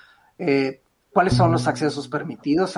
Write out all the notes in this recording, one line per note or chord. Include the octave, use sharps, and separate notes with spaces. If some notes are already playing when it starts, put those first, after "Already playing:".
B2